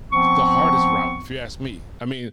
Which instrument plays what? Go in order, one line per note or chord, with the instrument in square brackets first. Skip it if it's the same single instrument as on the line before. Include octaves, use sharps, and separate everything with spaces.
[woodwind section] F3 B3 C4 C#6